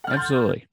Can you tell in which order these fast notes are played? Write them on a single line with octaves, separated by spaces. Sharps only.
F#5 F6 A6 G6 C6